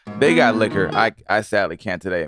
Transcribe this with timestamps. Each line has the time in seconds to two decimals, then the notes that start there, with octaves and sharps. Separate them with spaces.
0.07 G#2
0.26 B3
0.49 A#2
0.71 D#3
0.92 G#4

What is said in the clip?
They got liquor. I, I sadly can't today.